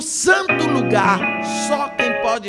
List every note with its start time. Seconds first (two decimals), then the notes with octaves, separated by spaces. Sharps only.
0.49 B2 C#4 F4 G4 D#5
1.05 F#3
1.20 A3 D4 E4 G#5
1.99 G#4 C#5 D#5 G#5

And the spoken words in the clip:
santo lugar, só quem pode